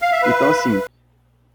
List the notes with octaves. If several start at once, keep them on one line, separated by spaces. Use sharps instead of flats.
F5
E5
B4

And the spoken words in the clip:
Então, assim,